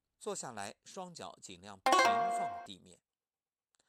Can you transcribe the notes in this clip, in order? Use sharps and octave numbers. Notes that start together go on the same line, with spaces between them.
C4
F#4
C5
A#3